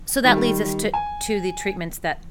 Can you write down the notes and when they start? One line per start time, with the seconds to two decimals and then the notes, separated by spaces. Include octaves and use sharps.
0.24 D#3 G3
0.94 G#5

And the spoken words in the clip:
So that leads us to, to the treatments that